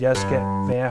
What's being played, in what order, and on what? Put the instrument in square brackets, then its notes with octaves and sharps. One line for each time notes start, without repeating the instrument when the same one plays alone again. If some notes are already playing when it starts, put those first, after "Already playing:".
[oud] G2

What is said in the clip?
jeg skal være